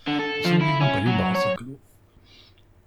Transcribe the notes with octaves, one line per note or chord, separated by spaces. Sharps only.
D3
A4
F3
E4
C#4
F#3
C#5